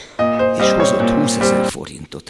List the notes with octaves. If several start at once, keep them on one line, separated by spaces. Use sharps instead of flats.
A#2 D#5
C5
G3 C4 D#5
C#5
A#2
G3 C4